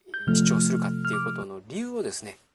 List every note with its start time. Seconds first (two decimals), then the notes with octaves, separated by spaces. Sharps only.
0.14 G6
0.27 C3 F3 A3 F6
1.05 F6
1.13 D6